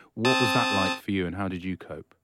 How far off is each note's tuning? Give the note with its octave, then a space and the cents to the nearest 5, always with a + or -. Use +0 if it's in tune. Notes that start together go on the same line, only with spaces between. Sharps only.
C4 +0 A5 -5 D#6 +0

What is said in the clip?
What was that like for you, and how did you cope?